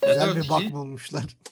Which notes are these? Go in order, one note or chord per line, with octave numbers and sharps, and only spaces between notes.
C#5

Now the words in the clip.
Yani Güzel bir 4-2 bak bulmuşlar.